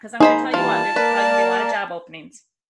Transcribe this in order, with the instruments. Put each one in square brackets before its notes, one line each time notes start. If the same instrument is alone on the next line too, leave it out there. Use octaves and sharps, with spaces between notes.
[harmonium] A#3 [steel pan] D#4 [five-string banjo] G#4 C5 B5
[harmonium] E3 G3 A#3 [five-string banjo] F4 [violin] A5
[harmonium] A#3 A#4 D5 [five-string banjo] B4